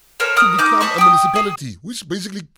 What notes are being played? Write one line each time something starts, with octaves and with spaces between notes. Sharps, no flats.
A4 A#4 C5 C#5
A#4 D#6
D#4 D6 G6
D#5 A5 B5 C#6
G5 D#6
G#4